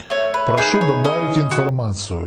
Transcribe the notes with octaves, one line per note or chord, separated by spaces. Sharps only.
A3 C#5
B4
D#4 G#4 B4
C#5
C#4 D#5
F#4